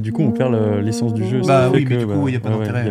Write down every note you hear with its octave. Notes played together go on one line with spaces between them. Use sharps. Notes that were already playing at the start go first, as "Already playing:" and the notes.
A#3
G#3
A#3
F#3
G#3
F#3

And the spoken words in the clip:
du coup, on perd le- l'essence du jeu. bah oui mais que, du coup bah, il y a pas ouais, d'intérêt Il n'y